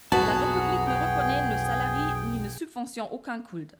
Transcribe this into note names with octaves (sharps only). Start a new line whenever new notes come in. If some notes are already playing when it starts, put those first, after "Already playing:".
B1 F2 F#4 G#4 B4 A5 A#5
G#4 G5